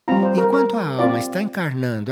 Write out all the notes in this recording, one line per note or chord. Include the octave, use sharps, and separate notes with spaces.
G3 C4 F4 A#5
C5
A#4
A#4
C4 F4 D5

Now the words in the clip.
Enquanto a alma está encarnando,